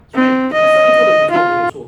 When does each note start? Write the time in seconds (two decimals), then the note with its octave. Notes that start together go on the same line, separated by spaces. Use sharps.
0.15 C4
0.54 D#5
1.31 F4